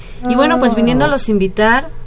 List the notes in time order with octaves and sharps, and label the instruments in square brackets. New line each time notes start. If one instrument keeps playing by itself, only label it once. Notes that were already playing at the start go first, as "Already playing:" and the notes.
[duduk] B3
A#3
G#3
E3
C#3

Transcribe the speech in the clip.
Y bueno, pues viniendo a invitar